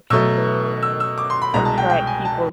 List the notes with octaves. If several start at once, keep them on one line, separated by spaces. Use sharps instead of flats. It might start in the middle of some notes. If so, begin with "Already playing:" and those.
B2 F#3 A3 E6
E6
E6
D6
C6
B5
C2 B2 G#3 A#5
A5
G5
G5
G#5
A5